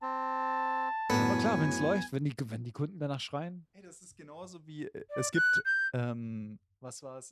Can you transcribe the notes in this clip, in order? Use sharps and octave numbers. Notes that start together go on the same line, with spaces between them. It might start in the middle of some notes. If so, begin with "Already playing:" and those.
C4 A5
F#2 A2 B3 G#5
D5
F#6
G6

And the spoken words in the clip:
Aber klar, wenn es läuft, wenn die, wenn die Kunden danach schreien. Hey, das ist genauso wie, äh, es gibt, ähm, was war es?